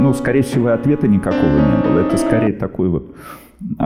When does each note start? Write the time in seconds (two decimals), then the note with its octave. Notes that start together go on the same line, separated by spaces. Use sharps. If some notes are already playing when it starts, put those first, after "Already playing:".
Already playing: B3 C#4
1.31 C4 D4
1.57 C#4 D#4
1.84 C#4 D#4
2.09 E4
2.19 D#4
2.26 D4 E4